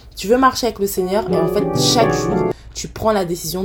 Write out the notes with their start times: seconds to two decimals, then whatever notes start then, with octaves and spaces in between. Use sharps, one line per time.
0.97 F#4
1.28 F3 F#3 G#4 D5
1.59 E3 C#4 D4 G4
1.75 B2 D3 B3 G4
2.00 D#3 C#4 F#4 G#4 C#5 D5
2.29 F3 F#3 A3 A4 F5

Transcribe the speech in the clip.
tu veux marcher avec le Seigneur et en fait, chaque jour, tu prends la décision